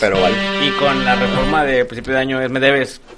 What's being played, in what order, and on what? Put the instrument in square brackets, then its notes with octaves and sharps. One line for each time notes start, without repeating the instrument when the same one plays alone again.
[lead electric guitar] G3 G4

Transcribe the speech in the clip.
Pero vale. y con la reforma de principio de año es me debes